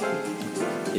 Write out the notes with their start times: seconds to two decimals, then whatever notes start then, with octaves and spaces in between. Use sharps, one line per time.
0.02 G#4 A4 C5 E5 F5 G5
0.60 D#3 G3 A3 B3 F4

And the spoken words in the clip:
え。